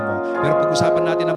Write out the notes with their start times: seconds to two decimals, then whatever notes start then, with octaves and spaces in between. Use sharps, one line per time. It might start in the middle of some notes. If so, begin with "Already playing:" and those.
Already playing: A#2 F#3 C#4 D#4 F4
0.34 F#2 F3 G#3 F4 G#4
0.78 F3 G#3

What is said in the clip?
mo. Pero pag-usapan natin ang